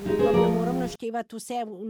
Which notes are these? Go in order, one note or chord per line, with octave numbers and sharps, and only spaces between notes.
G#3 D#4 G4
G#4 C5
F3 A#4 D5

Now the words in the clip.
vam ne morem naštevati vse,